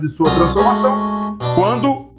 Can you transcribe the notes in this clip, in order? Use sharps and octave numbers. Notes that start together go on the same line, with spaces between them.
C2 F2 F#3 F4 F#4 D#6
G#3 A3 C#4 F#4
B2 D4